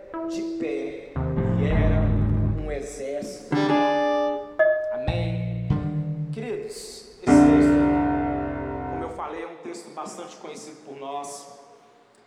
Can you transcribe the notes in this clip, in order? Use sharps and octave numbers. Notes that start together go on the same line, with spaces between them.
E4
D#2 C3
F1 A2 F3
F#1 D#2 G#2 D3
D3 G3
D4 G#4 D5
D#5
A#1
D3 D#3 G3
F1 C2 D3